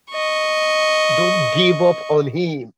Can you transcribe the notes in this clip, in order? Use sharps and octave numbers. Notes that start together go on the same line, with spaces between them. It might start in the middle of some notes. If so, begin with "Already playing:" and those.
D#5 C#6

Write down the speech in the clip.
Don't give up on Him.